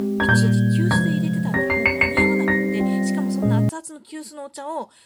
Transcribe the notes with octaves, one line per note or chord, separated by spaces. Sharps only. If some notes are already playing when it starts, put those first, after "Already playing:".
Already playing: G#3 C4 G4
G#6
A#2 G3 A#3 G6
C3 F3 G#3 G#6
C4 G4 C#5 A#6
C7
C#7
C#7
G3 C4 D#4 G4 C5 C7
A#6
G3 C4 F4
A#2 G#3 C#4 G#4 D#5